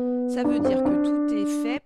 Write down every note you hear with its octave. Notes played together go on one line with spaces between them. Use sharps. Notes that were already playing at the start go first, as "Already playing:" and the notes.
Already playing: B3 B4
D4
D4
C4
D4